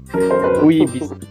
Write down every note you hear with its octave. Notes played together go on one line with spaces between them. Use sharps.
F#2 A#4
C5
B4